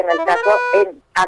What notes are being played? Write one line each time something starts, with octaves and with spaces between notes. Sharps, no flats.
D5
E4
G4
A#4
B4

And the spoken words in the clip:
en el caso, en,